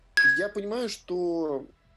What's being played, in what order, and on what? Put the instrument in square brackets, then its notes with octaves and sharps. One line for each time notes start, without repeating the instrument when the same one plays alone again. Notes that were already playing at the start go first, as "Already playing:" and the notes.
[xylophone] G#6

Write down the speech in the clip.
я понимаю, что